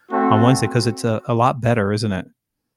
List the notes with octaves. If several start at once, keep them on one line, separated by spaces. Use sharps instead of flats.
A3 C4 F#4